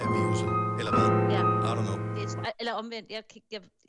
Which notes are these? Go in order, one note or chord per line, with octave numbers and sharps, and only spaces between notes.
A2 F3 G#3 B3 C6
D#6
D#6
A2 F3 G#3 B3 E6
D#6